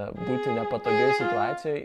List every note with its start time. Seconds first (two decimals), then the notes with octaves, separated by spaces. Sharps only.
0.18 G#4
0.86 G#4
1.20 F4